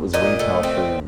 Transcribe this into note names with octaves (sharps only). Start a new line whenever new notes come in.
A#2 D#5
A3
C4